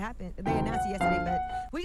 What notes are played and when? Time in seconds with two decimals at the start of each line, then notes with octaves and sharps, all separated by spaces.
0.45 D2 C3 D#3 F#3 G5
0.72 F#5
1.00 D2 D3 F3 F5
1.27 F#5
1.49 F#5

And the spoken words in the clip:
happened. They announced it yesterday, but we